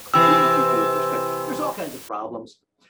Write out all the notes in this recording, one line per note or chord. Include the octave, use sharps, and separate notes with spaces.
C3 E3 E6